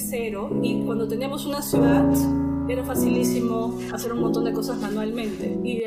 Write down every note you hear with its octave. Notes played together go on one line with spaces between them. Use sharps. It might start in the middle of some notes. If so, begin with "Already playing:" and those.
Already playing: G#2 E3 B3
C#3 G#3 E4 B4
E2 C#3 E3 C#4
B2 F#3 B3 E4
E3 C#4 F#4
G#2 F#3 E4 B4